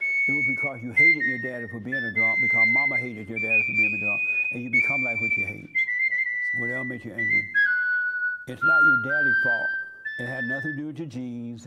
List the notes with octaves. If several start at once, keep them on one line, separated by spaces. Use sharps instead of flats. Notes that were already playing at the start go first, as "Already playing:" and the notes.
C#7
C7
A#6
A6
C7
D7
D#7
D7
D7
D#7
C#7
D7
C7
B6
C7
B6
C7
B6
B6
C7
G#6
F#6
F6
G6
A6